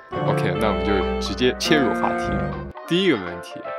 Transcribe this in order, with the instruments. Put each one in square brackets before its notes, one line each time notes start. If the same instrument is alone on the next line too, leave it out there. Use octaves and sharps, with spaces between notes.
[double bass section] D3 F3 [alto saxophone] F#4
[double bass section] B1 G3 [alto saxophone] A4
[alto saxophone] F3 [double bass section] A#3
[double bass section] G1 C#2